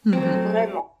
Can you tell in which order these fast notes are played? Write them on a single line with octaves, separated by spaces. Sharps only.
C4 F#3 A3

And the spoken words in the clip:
Mhm. Vraiment.